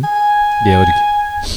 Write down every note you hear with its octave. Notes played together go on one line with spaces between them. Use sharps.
G#5